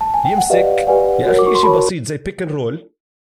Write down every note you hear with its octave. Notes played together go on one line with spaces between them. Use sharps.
A5
G#5
G5
F#5
G4 B4 D5 D#5 F5
G4 B4 D5 F#5 G#5
F#4 A#4 C#5
D6
C#6
C6
F#4 A#4 C#5 A5 B5